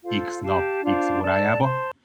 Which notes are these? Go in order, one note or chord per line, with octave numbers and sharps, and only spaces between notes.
F4 A4 C5 F5
G4 F5 A5
D4 F4 C5 F5
A4 D5 A5
C5 A5 C6